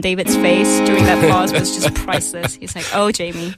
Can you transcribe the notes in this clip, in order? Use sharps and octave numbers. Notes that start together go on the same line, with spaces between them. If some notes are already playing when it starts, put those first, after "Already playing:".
G#3 C4 D#4